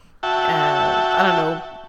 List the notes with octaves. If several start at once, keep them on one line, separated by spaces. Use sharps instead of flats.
F#4 E5 G5 A5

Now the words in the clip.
uh, I don't know